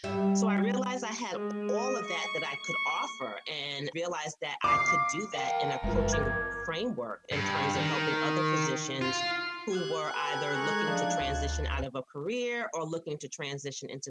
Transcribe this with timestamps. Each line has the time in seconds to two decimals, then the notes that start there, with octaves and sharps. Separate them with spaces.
0.04 G3 E5
1.33 G#3
1.75 D#5
2.05 C#6
2.60 C#6
4.64 F5 D6
5.34 A#4 F5 G5
5.84 G1 F2 G#3 F4 B4 E5
6.13 D6 G#6
7.32 G2
7.75 D#3
9.01 F4
9.71 G4 F#6 G#6
10.15 G4 A4 B4 G#5
10.54 G#3 G#4 A4 A#5 C#6
10.86 F3 D4 D#4 F5 A5
11.21 D2 A5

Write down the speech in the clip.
So i realized i had all of that that i could offer and realized that i could do that in a coaching framework in terms of helping other physicians who were either looking to transition out of a career or looking to transition into